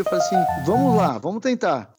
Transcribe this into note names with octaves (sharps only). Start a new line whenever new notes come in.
D#5
F5
F#5
F2 A5
C3 F3 F#5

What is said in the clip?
eu falei assim: vamos lá, vamos tentar.